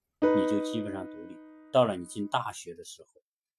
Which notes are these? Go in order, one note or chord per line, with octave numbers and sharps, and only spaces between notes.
D#4 B4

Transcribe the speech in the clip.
你就基本上独立。到了你进大学的时候，